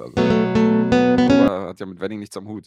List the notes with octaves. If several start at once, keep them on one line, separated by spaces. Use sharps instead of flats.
B2 F#3 A3 B3
A3
A3
B3
B3
C#4